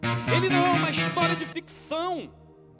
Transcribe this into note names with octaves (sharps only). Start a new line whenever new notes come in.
A#2
B2
C#3
D#3
E3
E3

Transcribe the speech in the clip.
Ele não é uma história de ficção.